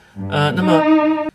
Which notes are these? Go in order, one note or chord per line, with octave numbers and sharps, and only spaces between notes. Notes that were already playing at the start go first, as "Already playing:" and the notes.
G2
D#4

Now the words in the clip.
呃，那么